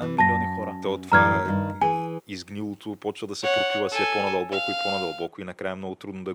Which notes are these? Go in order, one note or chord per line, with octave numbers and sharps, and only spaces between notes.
E3
F#2 A5 A#6
F#2 A2 E3 A#5 F6 G#6
G2 D#3
E3 G#4 G#5
C#5 F#5
A4 G#5
F5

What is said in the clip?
на милиони хора. То това изгнилото почва да се пропива все по-надълбоко и по-надълбоко и накрая е много трудно да